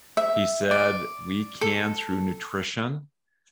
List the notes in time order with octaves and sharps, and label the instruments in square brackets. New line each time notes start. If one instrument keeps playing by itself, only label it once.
[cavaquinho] E5
D5
A4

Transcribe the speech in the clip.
he said, We can, through nutrition,